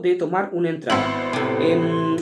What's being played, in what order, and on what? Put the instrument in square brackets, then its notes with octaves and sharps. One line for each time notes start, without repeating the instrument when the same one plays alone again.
[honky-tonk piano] G#1 C5 F#7 [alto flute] B3 [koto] E4
[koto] A2 C3
[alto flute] C6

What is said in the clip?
de tomar una entrada. Em,